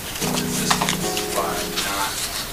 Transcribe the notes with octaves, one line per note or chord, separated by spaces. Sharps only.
F#2 D#3 G#3 B3 D#4
F3 G#3 D#4 F#4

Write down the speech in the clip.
resistance by not